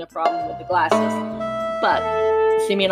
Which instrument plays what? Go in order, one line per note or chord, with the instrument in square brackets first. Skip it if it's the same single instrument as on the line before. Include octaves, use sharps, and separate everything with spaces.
[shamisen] F5
[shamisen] A3 D#4 [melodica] B5
[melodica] E5
[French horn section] A4